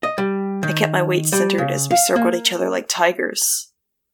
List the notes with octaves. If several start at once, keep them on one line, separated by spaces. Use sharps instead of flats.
D#5
G3
D#3
G3
C#3
F5
A#3